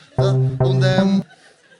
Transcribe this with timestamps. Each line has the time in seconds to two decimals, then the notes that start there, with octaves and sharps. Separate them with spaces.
0.18 C3
0.60 C3
0.98 G3